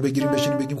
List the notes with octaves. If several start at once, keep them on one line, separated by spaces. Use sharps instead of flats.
D4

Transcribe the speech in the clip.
بگیریم بشینیم بگیم